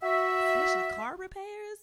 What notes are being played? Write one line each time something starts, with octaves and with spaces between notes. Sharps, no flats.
F#4 E5